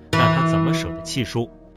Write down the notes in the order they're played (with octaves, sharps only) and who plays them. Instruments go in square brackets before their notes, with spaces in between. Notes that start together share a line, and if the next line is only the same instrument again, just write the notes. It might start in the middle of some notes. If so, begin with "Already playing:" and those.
[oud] E3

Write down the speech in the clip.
那他怎么舍得弃书？